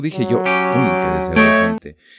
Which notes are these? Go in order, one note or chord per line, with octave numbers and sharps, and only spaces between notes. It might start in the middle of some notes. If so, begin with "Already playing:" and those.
F#3
C#4 G4
A3 C#5 D#5 G5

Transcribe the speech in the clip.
dije, yo nunca he de ser docente,